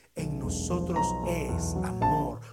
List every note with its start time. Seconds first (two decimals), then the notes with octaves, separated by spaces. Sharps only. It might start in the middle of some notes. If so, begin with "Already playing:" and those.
0.18 B1
0.44 E1
0.70 F3
0.96 B1 A#5
1.23 B1
1.49 E2
1.76 F#3
2.01 A#1 A5